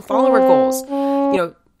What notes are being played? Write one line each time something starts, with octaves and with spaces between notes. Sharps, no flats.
C4
C#4